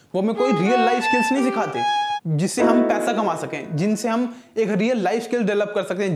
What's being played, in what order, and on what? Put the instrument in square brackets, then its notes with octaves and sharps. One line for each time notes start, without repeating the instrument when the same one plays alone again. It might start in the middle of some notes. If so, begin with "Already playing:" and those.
[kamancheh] G#4
F#4
A5
G4
G#5
[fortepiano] A3 B3 D#4 E4 F#4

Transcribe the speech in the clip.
वो हमें कोई रियल लाइफ स्किल्स नहीं सिखाते, जिससे हम पैसा कमा सकें, जिनसे हम एक रियल लाइफ स्किल डेवलप कर सकते हैं,